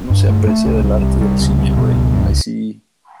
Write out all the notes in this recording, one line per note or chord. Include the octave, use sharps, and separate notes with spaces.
G2
A3
A3
C2
G3
C2
G3
C#2
G3
B2
C#2
G2